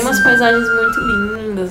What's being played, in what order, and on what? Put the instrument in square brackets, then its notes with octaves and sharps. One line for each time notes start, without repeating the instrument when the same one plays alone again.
[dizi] G6
F6
E6
F6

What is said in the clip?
umas paisagens muito lindas,